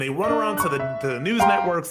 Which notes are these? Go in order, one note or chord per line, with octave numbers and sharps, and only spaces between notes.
D4 D#5
C#6 F#6
E5
G4 F5 G5 A#5 C6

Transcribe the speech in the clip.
they run around to the, the news networks